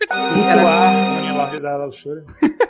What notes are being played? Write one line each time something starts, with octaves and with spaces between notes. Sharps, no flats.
G3 C4 A#4 F#5 D#6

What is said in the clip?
E era, cultuar a Unilord da luxúria.